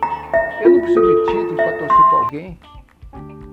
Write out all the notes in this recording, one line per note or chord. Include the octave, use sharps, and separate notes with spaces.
A#5
E5
F4
A4
A#5
E5
C6